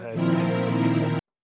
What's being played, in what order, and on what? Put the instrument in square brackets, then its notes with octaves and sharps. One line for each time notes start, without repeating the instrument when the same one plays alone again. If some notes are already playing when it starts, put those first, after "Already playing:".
[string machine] A#2 D#3 F3 C4 E4 A#4